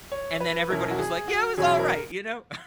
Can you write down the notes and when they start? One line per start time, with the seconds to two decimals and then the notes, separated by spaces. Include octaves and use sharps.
0.12 C#5
0.40 B4
0.70 E2 B2 F#3 C#4 E4 A#4
0.91 F#4
0.99 G#4
1.28 F#4
1.57 E2 B2 F#3 C#4 E4 G#4
1.79 A#4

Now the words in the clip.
and then everybody was like, "Yeah, it was all right," you know.